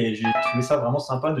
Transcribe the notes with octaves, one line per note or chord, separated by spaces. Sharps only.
G#5
E5
D6